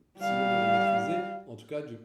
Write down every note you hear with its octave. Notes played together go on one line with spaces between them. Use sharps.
G3 F5